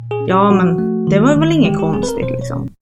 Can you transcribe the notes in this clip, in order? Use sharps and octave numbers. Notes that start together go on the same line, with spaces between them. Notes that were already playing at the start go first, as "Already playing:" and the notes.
Already playing: A#2
G#4
C#4
G4
F3 F#4
A3
D#3
D#3
G#3 G4
G4
C4 G#4
B4
A#4
B2 C5
C#5
C#4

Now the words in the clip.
ja men det var väl inget konstigt liksom.